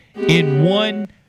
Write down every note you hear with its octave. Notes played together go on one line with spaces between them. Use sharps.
G#3 B3 G4
F#3